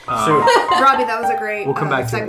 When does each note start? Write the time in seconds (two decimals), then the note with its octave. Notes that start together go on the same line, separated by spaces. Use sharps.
0.08 D#6
0.19 D6
0.31 C6
0.42 A#5
0.68 C6
0.96 A5
1.23 G5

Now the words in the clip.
Uh, Soon. Robbie, that was a great We'll come uh, back to it.